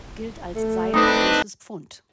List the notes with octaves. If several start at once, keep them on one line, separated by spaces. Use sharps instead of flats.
A3
C4 D4 D#4 B4